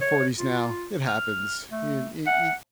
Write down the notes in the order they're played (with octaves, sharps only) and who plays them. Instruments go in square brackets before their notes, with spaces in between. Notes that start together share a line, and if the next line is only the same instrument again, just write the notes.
[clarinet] C#5
F4
F6
A3
F#5